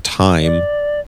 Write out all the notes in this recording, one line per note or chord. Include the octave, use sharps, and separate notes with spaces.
D5